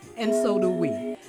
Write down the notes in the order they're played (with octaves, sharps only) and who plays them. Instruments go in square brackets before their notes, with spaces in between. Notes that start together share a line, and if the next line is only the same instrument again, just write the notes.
[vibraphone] B3 G#4 E5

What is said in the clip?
and so do we.